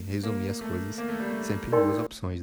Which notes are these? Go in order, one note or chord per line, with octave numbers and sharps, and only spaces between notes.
A#3
A3
A#3
A3
G3
A3
D#4 A#4 D5 G5 C6